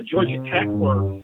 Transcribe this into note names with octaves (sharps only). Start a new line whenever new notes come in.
A#2
C3
G#2
G#2
G2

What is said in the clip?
Georgia Tech, or